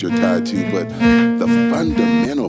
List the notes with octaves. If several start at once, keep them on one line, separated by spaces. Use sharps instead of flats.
A#3
A3
A#3
A#3
A#3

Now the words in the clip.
you're tied to, but the fundamental